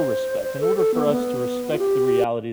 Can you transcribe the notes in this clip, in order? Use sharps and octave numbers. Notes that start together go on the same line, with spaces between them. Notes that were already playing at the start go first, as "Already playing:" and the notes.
Already playing: C5
D5
C5
A4
A4
B3
A3
B3
F4
G4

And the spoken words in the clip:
respect, in order for us to respect the reality